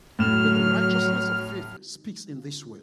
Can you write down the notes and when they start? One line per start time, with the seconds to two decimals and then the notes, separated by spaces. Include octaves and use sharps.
0.19 A2 F#3 F6 E7